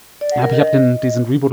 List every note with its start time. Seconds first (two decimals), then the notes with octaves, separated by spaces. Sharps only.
0.21 D5
0.32 F#5
0.42 A#4
0.52 D#5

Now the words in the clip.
Aber ich habe den, diesen Reboot